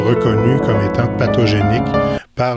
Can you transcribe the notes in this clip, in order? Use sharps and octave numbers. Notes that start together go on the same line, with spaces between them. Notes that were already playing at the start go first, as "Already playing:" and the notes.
Already playing: F3 B4
A3
A4
G#1
B4
G#2
F3 C#5
B4
A3 C#5
G#1
G#2
G#3 D5
D2
D2 F5
C#3
G#3 D5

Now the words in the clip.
reconnus comme étant pathogéniques par